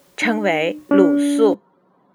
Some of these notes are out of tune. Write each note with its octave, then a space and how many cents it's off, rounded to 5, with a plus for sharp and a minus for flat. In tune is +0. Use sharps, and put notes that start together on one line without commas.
D4 +45
D4 -40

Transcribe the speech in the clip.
称为卤素。